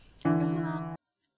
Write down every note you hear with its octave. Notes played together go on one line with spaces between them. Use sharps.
D3 E3